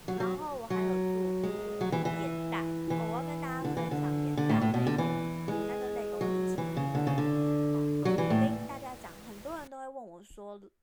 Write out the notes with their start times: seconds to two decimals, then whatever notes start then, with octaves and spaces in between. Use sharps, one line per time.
0.08 F#3
0.20 F#3
0.70 F#3
1.43 G#3
1.81 F#3
1.92 E3
2.05 E3
2.90 E3
3.65 D3
3.77 E3
3.91 D3
4.37 D3
4.49 A2
4.61 A2
4.74 B2
4.87 D3
4.98 E3
5.48 G#3
6.21 F#3
6.58 E3
6.77 C#3
6.95 D3
7.07 C#3
7.18 D3
8.05 F#3
8.18 E3
8.30 A2